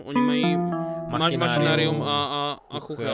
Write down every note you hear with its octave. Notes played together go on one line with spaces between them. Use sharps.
B3
F3
E3
D3